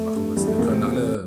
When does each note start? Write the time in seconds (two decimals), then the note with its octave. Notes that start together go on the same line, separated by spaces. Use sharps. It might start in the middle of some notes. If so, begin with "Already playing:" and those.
Already playing: A3
0.15 G2
0.37 E2 G3
0.48 A3
0.58 E2 A#2 A#3
0.69 C3 C4
0.81 E2